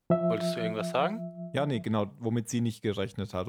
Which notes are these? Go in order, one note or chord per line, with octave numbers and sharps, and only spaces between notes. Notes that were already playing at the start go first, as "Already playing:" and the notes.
F3 E5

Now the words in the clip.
Wolltest du irgendwas sagen? Ja, nee, genau, womit sie nicht gerechnet hat.